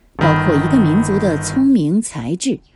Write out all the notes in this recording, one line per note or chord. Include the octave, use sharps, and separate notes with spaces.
G1 D#3 B5